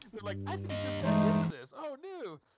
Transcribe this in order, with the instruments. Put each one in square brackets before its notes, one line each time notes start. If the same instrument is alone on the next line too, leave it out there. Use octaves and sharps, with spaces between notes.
[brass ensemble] G2
[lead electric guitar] D#2 D#5
[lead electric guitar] E2 [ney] G#3 [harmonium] A3 D#4 C5